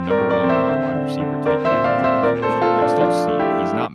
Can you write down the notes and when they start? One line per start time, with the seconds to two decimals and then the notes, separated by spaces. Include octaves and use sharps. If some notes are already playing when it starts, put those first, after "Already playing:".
Already playing: C4
0.10 A#4 D5
0.18 A2
0.30 A#4 D5
0.43 C4
0.49 C5 E5
0.68 D3 C5 E5
0.95 D3
1.20 D3
1.45 C4 A#4 D5
1.65 C5 E5
1.71 A#2
1.84 D5 F5
1.98 C4
2.04 C5 E5
2.23 A#2 A#4 D5
2.42 A4 C5
2.49 A3
2.62 F4 A4
2.76 A3
2.82 D4 F4
3.00 F3 D4 F4
3.27 A3
3.39 E4 G4
3.52 A3